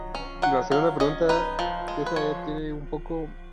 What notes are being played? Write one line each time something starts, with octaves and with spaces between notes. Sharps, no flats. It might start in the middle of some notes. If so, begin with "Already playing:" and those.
Already playing: F#3 D#5
C#4
F#3 F#5
F#3 F5
C#4 D#5
D#4 B4
F3
G#3
B4
F3 C#5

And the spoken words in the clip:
La segunda pregunta, esa tiene un poco